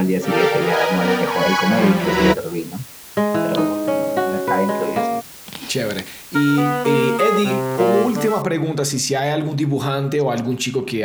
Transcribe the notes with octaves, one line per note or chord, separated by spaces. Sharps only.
G4 A4 A#4 D5 F5 G5
A#4 B4 D#5 G#5
B3 A#4 D5 G5
G#5 B5 C#6 F#6 G#6
F3 G3
D#2 F#3 E4 B4 A#5 B5
G#3
E3
D#4
C#4
F#4
B4
G#3
A#3
A#4
B3
A#3
G#4
C3
A#2
D3
E5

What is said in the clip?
al día siguiente, ya moda de joda, y como Eddie incluso ya lo subí, ¿no? Pero no, no, estaba incluido eso. Chévere. Y, y, Eddie, como última pregunta, si, si hay algún dibujante o algún chico que